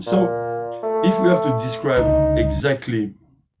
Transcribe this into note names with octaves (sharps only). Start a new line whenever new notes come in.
A#2
A3
C#2 D3 D#4